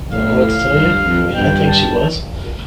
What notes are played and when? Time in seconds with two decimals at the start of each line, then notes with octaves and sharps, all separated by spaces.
0.11 A2 F5
0.43 F5
0.74 G2
1.05 F2
1.36 G2 G5
1.68 A5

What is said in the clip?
I don't know what to tell you. I mean, I think she was.